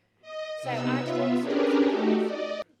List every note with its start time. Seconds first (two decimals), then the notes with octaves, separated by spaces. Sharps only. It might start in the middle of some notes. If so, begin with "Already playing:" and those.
0.22 D#5
0.62 C3 B3 D#4 E6
1.00 B3 F4 E5
1.39 C#4 D4 G4 G#4 A#4 B4
1.89 A3 D#4 F#4 G4 A4
2.21 D5 D#5